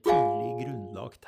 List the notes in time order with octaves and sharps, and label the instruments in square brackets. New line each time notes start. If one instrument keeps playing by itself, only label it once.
[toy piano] F4 G#4 D5 F5 G#5